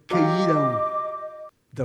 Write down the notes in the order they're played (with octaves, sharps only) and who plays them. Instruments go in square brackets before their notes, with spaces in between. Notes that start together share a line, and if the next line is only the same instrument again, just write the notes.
[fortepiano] F#3 F4 G4 [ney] D#5 [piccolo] D6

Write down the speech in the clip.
caíram da